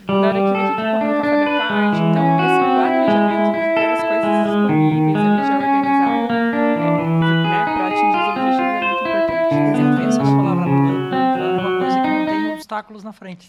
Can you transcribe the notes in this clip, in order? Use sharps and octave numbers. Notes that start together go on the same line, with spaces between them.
G3
G3
A4
A3
D4
D4
B4
G#3
E3
C#4
F#4
C4
E4
G#3
E4
E4
A4
E4
G#3
G#3
D#3
D#3
G#3
C#4
C#4
C#4
A#3
A#3
D4
E3
E3
B4
G#4
D#4
G#4
F4
C4
F4
C5
E4
E4
D3
B3
A3
C#3
F3
C#3
F#3
C4
F#3
F#3
C4
D#4
D#4